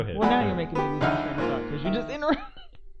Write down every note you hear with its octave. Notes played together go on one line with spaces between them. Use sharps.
F#2 B2 G#3 D5 F#5 B5
B3 G4
C#2 D3 E3 D#4 F#5 F6
G#2 A#3 F4
D#3 E5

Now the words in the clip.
ahead, well now you're making me lose my train of thought because you just interrupted.